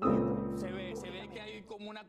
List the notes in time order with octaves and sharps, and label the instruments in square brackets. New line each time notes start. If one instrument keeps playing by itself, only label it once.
[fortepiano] C#2 A#2 C4 A4 D#6 E6